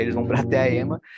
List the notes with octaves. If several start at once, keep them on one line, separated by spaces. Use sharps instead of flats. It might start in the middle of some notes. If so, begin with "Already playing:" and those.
Already playing: F#2
A#2
A#2
F3
F3